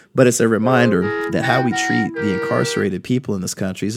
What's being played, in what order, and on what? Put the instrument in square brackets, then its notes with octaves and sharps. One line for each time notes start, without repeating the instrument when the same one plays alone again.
[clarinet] G#4 [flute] C5
[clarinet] E4 [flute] G#4 [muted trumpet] A#4
[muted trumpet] F#4 [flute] G5
[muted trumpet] A#4 [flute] F#5
[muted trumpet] G4 [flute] A#4